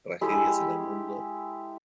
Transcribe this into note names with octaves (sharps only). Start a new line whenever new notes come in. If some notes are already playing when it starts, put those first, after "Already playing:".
G#3 E4 G4 A4